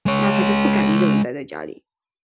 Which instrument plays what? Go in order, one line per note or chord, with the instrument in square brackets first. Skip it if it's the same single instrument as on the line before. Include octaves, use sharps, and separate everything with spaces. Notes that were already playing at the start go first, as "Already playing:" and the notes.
[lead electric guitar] G#3 C#5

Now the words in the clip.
那他就不敢一个人待在家里。